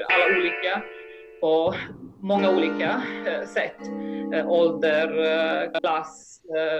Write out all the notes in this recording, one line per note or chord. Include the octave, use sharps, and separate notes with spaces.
F4 F#4 A4 B4 C#5 D5
G#3 D4 F4 A#4
G#3 C#4 D#4 A#4 B4 C#5